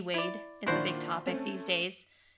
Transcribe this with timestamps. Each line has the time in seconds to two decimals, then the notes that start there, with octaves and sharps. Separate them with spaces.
0.14 E4 D5
0.67 A#2 D#3 D4 E4 F#4 C5
1.26 A3 C4 C#4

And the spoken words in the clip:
Wade is a big topic these days